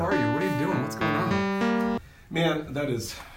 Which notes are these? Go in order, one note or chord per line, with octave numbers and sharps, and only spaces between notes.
D4
D4
A2
A2
G3
A#3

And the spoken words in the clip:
are you? What are you doing? What's going on? Man, that is